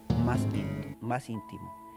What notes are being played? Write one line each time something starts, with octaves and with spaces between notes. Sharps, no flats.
D#2 A#2 F#3
D2 G#2 C4
G1 C#3